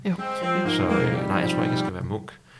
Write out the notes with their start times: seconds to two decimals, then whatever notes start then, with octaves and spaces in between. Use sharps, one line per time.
0.18 G#3 C4
0.41 F3 C4
0.65 G#2 A#3
0.88 A#3 C4
1.11 G3 G#3
1.34 F3
1.57 G#2